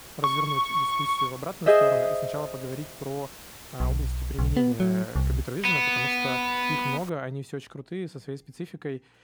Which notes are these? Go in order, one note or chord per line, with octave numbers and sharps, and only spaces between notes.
C#6
G#4 C5 D#5 E5
B1
B1
B3
F#3
C2
B3